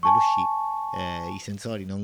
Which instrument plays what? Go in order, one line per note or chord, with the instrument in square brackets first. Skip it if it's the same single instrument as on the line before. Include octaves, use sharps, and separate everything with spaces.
[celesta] G#5 A5 C#6